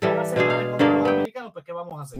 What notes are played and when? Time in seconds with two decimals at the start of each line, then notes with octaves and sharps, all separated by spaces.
0.02 E3 G3 A4
0.36 B2 G#3 D4 G#4
0.50 F5
0.79 G2 D3 A#3 D4
1.05 B3 G5